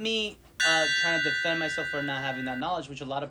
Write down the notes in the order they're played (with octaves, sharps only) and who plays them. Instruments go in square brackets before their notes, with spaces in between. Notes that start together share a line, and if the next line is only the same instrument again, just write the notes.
[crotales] F#6 G6 A6 B6 F7